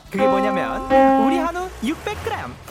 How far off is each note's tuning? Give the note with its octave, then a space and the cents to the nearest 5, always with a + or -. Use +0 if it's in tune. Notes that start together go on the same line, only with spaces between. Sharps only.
C4 +15
C4 +45